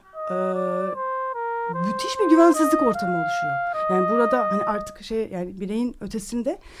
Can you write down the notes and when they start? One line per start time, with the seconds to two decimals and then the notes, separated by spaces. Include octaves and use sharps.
0.15 D#5
0.55 D5
0.95 C5
1.35 A#4
1.74 C5
2.15 C5
2.55 D#5
2.95 F5
3.74 D#5